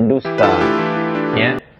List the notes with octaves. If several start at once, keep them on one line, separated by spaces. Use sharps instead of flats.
E3 E4 G4
B4
D4 F4 A4
A3 E4 G4
E3
E3
D4
B2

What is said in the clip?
dusta, ya,